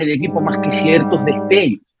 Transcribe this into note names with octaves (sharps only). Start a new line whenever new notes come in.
G#2 G3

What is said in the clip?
el equipo, más que ciertos destellos.